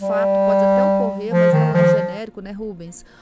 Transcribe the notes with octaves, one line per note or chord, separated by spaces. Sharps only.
G3
F3
D#3
F3